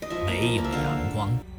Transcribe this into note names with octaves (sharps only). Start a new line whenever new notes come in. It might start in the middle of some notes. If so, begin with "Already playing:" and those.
D#5
F3 E5
A#3
F3
A#3
E5
D3 F5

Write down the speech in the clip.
没有阳光，